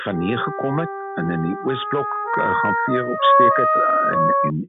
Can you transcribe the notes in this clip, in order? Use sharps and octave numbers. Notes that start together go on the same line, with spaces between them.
G4
G#4
A#4
D#5
C#5
D#5
C#5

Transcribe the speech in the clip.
van hier gekom het en in die Oosblok uh, gaan veer opsteek het uh, en en